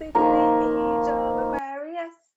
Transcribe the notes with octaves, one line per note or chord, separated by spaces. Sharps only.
D#3 F3 A#3 A#5